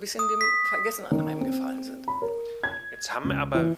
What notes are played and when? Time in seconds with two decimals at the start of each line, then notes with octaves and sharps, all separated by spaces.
0.19 D#6
0.41 B6
1.11 D#3
1.41 C4
2.08 B5
2.22 A#4
2.63 G#6
3.24 C#2
3.55 E3